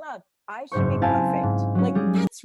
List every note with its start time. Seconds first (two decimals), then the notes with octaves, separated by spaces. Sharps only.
0.72 F#1 G#2 C5 C#6
1.02 C4 E4 F5 G#5 A5
1.43 G#2
1.75 F#3 C#4
1.95 G3 G#3 G#4